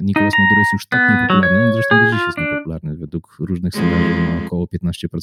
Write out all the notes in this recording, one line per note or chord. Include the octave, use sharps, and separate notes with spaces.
D#4
A#5
B3
F#3
C#5
G#4
F4
D4
F2 G#3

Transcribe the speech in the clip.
Nicolas Maduro jest już tak niepopularny, on zresztą do dziś jest niepopularny. Według różnych sondaży on ma około 15%